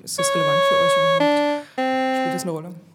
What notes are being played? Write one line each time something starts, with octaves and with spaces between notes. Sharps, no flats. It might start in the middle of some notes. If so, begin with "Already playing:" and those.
C#5
D4
C4